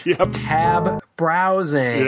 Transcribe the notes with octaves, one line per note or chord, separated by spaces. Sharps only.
D2 B2 G#3
G#1 A4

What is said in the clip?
Yep. Tab browsing.